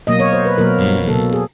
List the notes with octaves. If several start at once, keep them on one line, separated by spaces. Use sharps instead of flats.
B2 F#3 A#3 D#5
C#5
C5
B4
B2 F#3 A#3 A#4
B2 F#3 A#3 A4
G#4